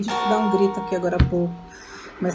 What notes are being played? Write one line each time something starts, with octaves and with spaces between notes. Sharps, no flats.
F#4 A#4 A5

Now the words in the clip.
de dar um grito aqui agora há pouco. Mas